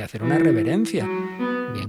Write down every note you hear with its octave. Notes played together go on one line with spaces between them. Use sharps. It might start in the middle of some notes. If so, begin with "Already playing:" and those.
E3
F#3
B3